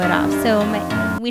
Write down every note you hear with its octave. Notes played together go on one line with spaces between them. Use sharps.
G2 D#4
G3
F#2
G3
F2
D#4
F#2 A2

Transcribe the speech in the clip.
it off. So my, we